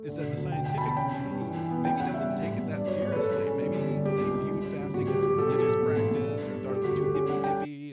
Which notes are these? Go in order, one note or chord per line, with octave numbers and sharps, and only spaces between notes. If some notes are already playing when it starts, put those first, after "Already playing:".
Already playing: A3
D3
E1
D2
B2 G5
B2 G5
B5
E2 A5
C#4 G5
C#4
G2
E3
E3
B3
C#3 G5
E2 F#5
G3 E5
G2
A1
A1
G2 D5
F#3 C#5
A1 C#5
B4
G3 A4
C#3
C#4
G3
G1
G3
G3 G4
C#2
C#2
G3
C#3
D2
A1 F#4
G2 G4
F#3 G4
B2 A4
G4
F#3
A4
B2
A1
A1
A1
D4
G2
G2
A3 G4
D2 F#4
A3 G4
C#4 G4
G3 F#5
G5